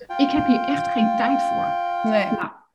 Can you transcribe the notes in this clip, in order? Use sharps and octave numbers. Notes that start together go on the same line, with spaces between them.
F4 G5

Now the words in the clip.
Ik heb hier echt geen tijd voor. Nee. Nou,